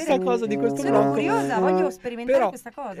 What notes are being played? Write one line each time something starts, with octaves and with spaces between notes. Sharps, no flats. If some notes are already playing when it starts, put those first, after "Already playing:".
F#3
C#3
C#3
C#3
F#3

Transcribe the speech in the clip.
questa cosa, di questo Sono blocco. curiosa, voglio sperimentare Però questa cosa.